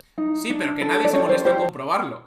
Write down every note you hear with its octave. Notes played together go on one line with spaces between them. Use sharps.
D#4
D4
A4
D5
C#4 G4 C#5
C5
G4 C5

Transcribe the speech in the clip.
Sí, pero que nadie se molestó en comprobarlo.